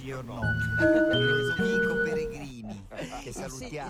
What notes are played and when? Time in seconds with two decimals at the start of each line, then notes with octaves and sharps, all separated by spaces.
0.42 A1 D#2 A2 F#6
0.80 D#4 E4 D#5
1.13 B2 G#4 G7
1.59 F#3 G3 A3 A#4